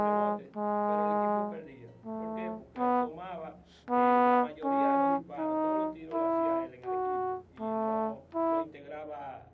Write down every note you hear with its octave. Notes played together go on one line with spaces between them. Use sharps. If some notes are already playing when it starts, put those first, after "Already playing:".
Already playing: G#3
G#3
A3
B3
B3
C#4
D#4
E4
F#4
A3
E4